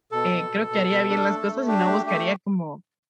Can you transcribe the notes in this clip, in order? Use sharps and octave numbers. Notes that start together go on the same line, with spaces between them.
B2 A4
B2
B2
B2
B2
D4
A3
A3
D4 G4
F#4
A3 G4
A3 G4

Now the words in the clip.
eh, creo que haría bien las cosas y no buscaría como,